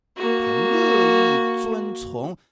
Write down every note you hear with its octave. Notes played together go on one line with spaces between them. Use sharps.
A#3 F#4